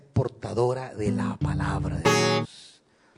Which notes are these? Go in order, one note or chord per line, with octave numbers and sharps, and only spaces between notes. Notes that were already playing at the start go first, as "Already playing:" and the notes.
A2 G3 B3
C2 F#2 D3
A#2 D#3 F#3 G#4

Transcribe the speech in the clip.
portadora de la palabra de Dios.